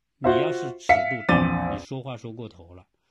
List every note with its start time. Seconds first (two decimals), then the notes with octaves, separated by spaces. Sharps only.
0.24 F4 F#4 C5 E5
0.89 E5 F5 B6 C#7
1.29 A#1 E2 C4 D6 A6 D#7